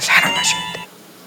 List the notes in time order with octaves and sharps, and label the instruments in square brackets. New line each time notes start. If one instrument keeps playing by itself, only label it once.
[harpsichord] F5
A#5
B5
A5